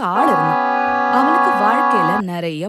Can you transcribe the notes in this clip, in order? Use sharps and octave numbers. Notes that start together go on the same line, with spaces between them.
B3 C#4 G4 B4 C#5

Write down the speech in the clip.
ஆள் இருந்தான். அவனுக்கு வாழ்க்கையில நிறைய